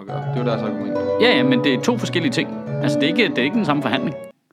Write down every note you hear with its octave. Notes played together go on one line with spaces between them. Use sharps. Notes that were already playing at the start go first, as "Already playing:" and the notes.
C#3 F#5
C#3 E5
B3 E5
A2 D5
D4
B3
G2 B4
D4
B3
C#3
C#3
C#4
B2 C#5
B2
C#4
E2
A3
E3
C#3 D5
D4
B3
E2
E2
F#3
D2 E5
C#4 E5
G3 E5
F#2 C#5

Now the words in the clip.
at gøre. Det er jo deres argument. Ja, ja, men det er to forskellige ting. Altså, det er ikke, det er ikke den samme forhandling.